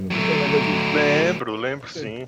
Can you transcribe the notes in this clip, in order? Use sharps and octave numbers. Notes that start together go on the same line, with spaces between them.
F#3 A3